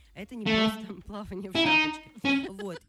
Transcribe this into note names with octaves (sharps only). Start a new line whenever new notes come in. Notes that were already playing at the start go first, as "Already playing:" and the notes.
A3
E4
D#4
C#4